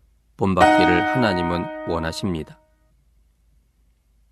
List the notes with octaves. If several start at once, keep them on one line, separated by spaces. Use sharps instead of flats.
D#4 F#5